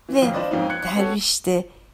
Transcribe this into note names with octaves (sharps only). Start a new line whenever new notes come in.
E3
G#1 F2 A2 F5
D4 F4 B4 C5 D5 D#5
F2 G#2 A#3 C4 C#4 D#4
F#6 G#6 C#7
B3 C#4 F#4 G4 A4 C#5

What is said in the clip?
Ve derviş de